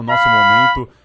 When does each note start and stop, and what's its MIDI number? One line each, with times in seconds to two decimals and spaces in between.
0.10 0.69 77
0.10 0.80 83